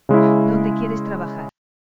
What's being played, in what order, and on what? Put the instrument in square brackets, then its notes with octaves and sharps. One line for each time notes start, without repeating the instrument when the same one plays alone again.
[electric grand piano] C#3 G#3 C#4 E4